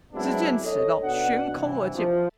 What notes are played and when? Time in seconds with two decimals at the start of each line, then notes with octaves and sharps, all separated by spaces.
0.13 F#3 G#3 B3 C4 D4 E4
0.63 A4 C#5 D#5
1.02 B2 D4 F#5
1.51 G2 C3 E3
1.94 F3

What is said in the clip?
只见此牢悬空而建。